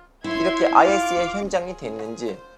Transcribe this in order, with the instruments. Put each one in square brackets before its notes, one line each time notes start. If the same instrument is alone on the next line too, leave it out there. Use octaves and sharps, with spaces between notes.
[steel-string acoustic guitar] E4 [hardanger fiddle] C#5 [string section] E5 C6 G#6
[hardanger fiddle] F4 [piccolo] F5 [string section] D6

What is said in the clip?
이렇게 IS의 현장이 됐는지